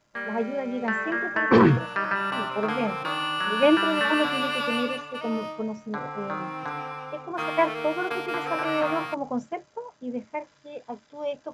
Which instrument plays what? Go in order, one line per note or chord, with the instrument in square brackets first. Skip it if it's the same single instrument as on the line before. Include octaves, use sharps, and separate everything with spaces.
[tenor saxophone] G3 [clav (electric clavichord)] A#3
[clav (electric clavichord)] A3
A#3
A3
[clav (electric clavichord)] F#3 [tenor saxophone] A#3
[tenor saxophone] D4
[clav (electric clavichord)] G3 [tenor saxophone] D#4
[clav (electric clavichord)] F#3
[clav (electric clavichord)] G3 [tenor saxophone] D4
[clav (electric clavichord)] C3 [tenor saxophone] D4
[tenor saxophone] C4
[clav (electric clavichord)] D#3
[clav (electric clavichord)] D3 [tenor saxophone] A#3
[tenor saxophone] C4
[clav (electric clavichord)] D#3 [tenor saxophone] D4
[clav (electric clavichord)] F#3
G3
A3
D3
[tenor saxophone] D4
D#4
[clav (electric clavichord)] D3 [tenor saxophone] C4
[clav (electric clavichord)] D#3
D3
[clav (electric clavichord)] D#3 [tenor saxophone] A#3
[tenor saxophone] A3
A#3
[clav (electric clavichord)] D3 [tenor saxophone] A#3
[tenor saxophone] A#3
[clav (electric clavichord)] D3
[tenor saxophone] C4
[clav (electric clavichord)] D3
[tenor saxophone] D4
[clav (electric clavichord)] D#3 [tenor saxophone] A#3